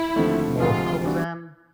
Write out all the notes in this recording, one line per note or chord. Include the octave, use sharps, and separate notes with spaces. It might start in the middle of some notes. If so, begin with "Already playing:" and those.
Already playing: E4
D#2 D3 F3 A3 C4
D2 C3 F3 G#3 F4
E3 G3 B3 D4 F#4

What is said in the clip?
Một không gian